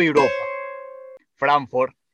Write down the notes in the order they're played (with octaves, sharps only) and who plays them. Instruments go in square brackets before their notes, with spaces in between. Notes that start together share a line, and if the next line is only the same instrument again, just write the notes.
[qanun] C5 C#5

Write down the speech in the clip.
Europa. Frankfurt,